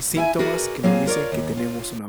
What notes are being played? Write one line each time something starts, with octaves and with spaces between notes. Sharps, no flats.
E4 E5 G5 G#5
F#4 G#4 A#4 B4 D5
F#3 A#3 C4 F4 G#4
F4 A#4 C#5 D5
D#2
F4